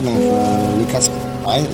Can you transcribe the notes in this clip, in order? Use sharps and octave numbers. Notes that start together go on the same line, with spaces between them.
G#3 B3
C3
C3
C3